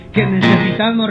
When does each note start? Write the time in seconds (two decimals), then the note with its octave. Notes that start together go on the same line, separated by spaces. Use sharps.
0.16 C2
0.43 A#2 F3 G#3 C4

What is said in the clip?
que necesitamos